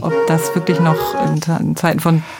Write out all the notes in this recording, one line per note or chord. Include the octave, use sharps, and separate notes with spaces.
C#3 A#4
F#3
C#3
F#3
C#3 A#4
B4
F#3
A#4
B2 G#4
F#3 C#4